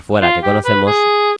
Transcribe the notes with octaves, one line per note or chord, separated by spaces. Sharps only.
F4
G4
B4
G#4